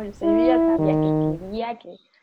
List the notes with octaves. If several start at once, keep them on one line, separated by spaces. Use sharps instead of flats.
E4
D#3